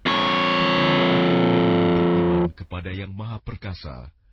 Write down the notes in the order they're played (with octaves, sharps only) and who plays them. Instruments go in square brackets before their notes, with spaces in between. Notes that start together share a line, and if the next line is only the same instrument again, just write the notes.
[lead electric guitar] F2 C#5